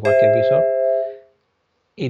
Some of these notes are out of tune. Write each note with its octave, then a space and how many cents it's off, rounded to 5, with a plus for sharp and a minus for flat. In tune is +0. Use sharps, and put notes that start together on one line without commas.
G#4 -40 C5 +0 E5 +0